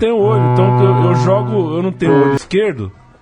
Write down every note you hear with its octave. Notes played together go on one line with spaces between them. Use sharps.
B2
C#3